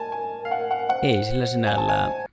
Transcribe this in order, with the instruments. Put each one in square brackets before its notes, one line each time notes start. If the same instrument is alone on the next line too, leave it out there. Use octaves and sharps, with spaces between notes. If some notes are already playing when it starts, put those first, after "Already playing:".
Already playing: [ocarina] A#4 [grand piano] G#5 A5
[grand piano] G#5
F5
F#5
F#5
[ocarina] C5 [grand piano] F#5
[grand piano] G#5
A5
G#5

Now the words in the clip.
Ei sillä sinällään